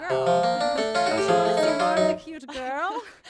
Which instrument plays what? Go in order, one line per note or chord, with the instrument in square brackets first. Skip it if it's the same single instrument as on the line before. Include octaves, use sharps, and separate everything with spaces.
[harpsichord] C3
F3
A#3
D4
A3 A4
C#4 F4
F#4
A2
G4
F3 G#4
A3
D#4
C#4 E4
F#3 F4
F#2 D#4